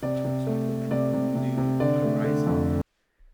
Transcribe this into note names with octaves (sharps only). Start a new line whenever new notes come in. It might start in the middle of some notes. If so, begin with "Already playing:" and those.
C3 D5
C3
A3
A3
C3 D5
C3
C3
C3
D3 D5
A3
D3
F2